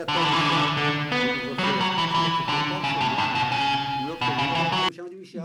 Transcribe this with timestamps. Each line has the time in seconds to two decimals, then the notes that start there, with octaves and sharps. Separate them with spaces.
0.08 D3
0.16 E3
0.24 D3
0.32 E3
0.41 D3
0.49 E3
0.57 D3
0.77 D3
1.12 B3
1.58 F#3
1.63 G3
1.81 F#3
1.98 E3
2.15 E3
2.49 D3
2.84 C#3
3.01 A2
3.18 G2
3.35 B2
3.52 C#3
4.21 B2
4.38 C#3
4.55 E3
4.72 F#3